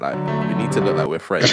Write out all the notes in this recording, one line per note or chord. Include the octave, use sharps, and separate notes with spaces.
D3 F#3
F#3 A3
F#3 A3
D3
C3
D3